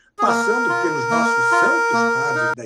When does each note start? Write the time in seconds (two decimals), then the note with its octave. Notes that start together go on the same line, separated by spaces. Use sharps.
0.19 G#4
0.27 A#3 A#4
0.69 F4
1.10 A#3
1.52 F4
1.93 A#3
2.35 D#4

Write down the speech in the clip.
passando pelos nossos santos padres da